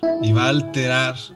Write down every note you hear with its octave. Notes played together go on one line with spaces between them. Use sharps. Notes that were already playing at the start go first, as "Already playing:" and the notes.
E4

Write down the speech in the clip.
y va a alterar